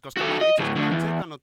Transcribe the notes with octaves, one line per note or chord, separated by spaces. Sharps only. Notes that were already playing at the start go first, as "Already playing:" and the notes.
F#4 A4
D#5
D2 A2
D2 D3
E2